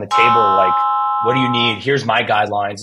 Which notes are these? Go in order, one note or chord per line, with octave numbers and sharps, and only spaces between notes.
G#5 C6 E6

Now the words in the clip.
the table like what do you need? Here's my guidelines